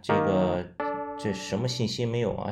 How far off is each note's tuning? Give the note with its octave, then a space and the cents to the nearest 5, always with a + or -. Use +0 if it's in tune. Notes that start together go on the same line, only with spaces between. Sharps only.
D#3 +0 A#3 +0 G4 +0
D4 -30 A4 +0 D5 +0